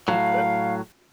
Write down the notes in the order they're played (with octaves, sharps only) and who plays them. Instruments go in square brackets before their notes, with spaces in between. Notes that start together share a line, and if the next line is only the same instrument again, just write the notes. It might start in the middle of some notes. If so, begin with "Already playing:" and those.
[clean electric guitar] A2 F#3 [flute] F5